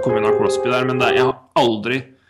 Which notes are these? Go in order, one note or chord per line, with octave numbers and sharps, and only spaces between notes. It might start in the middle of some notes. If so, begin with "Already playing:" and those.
Already playing: C5
G#4
G4
G4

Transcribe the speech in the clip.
å komme unna Crosby der, men det, jeg har aldri